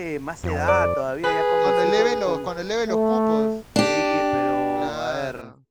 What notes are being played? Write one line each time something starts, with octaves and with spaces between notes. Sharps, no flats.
F2
D5
G#4 B4
A3
D4 G4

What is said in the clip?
más edad todavía, ya con cuando eleve los, cuando eleve los cupos. Sí, pero a ver,